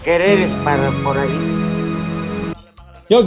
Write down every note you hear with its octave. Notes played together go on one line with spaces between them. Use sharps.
F#2 C#3 E3 G#3 D#6
C#6
F#2 E3 G#3 D#6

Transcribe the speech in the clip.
quereres para por ahí. Yo,